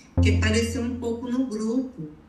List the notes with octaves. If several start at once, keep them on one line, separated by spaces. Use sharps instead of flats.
F2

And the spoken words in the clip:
que apareceu um pouco no grupo